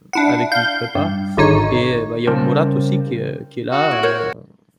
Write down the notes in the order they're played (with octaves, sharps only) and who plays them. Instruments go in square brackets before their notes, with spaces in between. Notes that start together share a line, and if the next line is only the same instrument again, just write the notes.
[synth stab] D4 E4 F#5
F5 G6
G2
G#1 D3 D#4 C#5
[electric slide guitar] C#3 G3 A#4 C5 A5
[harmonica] F#4
[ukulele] E4
A#4 C5 C#5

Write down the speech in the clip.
avec une prépa et bah, il y a Mourad aussi qui est qui est là